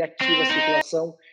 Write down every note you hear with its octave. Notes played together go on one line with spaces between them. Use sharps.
C4
D#4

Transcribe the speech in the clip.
ativa a circulação.